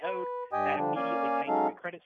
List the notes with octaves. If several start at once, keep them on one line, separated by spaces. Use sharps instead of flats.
B4
G2 G4 D#5 G5 G#5 D#6
D3 F3 G3 D4
A#3 C#4 D5 F5 G#5
F#3 G#3 C#4 D#4 A4 F5